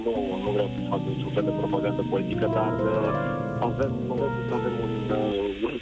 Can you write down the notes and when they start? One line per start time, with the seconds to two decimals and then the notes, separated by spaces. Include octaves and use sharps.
0.16 B3 C#4
0.32 G3
0.47 B2
0.62 B2
0.78 F#3 D4
0.93 D#3
1.08 C3
1.24 C3
1.39 G#3 D#4
1.54 D#3
1.70 B3 D#4
1.86 C3
2.01 A#3
2.17 F#3
2.32 A#2 F4
2.42 E4
2.47 A#2
2.53 A#4
2.63 B3
2.78 G3 C5
2.94 D3 C#5
3.05 D3 D5
3.15 F5
3.25 B3
3.40 G#3
3.56 B2
3.71 B2
3.87 A#3
4.02 G3
4.18 B2 A#4
4.33 B2
4.49 B3 A4
4.64 G#3
4.80 B2
4.95 B2
5.11 B3 G4